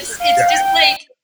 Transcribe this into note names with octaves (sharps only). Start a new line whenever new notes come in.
F5
G5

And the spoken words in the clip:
it's it's just like